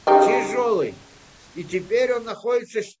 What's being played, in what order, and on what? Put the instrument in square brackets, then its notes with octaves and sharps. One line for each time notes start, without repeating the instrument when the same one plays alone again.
[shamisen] C#3 D#4 G4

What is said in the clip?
тяжелый. И теперь он находится